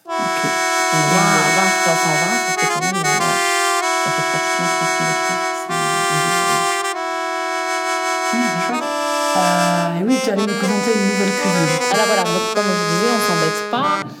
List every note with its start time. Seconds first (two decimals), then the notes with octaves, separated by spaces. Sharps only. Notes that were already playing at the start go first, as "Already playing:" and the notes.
0.08 E4 F#4
2.57 F#4 G#4
2.69 F4
2.80 F#4
2.93 G4
3.04 F#4 G#4
3.19 F4 G4
3.81 E4 F#4
5.69 F4 G4
6.83 G4
6.93 E4 F#4
8.71 D#4
8.80 D4 E4
10.06 C4
10.36 A3
10.46 A#3
10.62 C4
10.68 B3
11.40 D4
11.53 C#4
11.66 C4
11.79 B3
11.93 A#3
12.24 A3
12.55 G#3
13.80 G3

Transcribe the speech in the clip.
ok. Donc 20, 20 fois 120, ça fait quand même, euh, ouais, ça fait pratiquement 30 000 hectares qui sont en bio aujourd'hui. Ah, c'est chouette. Euh, et oui, tu allais nous présenter une nouvelle cuvée, du coup. Alors voilà, donc comme je disais, on s'embête pas.